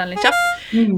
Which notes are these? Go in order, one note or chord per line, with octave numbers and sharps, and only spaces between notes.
G#4
B4
F5